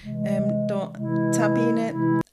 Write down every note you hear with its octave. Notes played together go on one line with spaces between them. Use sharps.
C3 E3 G#3
C3 E3 G#3 E4
C3 E3 G#3 E4